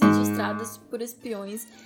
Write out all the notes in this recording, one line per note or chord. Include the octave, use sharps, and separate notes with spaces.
G#2